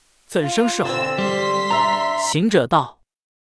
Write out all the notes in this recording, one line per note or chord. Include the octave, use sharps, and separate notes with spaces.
F4
D3 C4 E6
G3 C6 B6
D4 E5 A#5